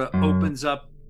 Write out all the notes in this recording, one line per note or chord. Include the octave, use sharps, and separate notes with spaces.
F#2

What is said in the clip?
of opens up